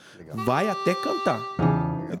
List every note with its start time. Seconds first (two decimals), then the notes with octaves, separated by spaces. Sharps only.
0.38 G4
1.59 E2 C#3 E3 F3 D#4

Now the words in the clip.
Legal. Vai até cantar. Legal.